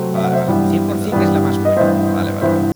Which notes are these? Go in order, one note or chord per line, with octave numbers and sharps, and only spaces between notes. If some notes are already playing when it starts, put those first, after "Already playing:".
Already playing: C3 F#3 A3 C4
E5
F#5
C5 E5
G2 E3 G3 B3
G2 E3 G3 B3
D#5
G2 E3 B3 C5 E5
G2 E3 B3 C5 E5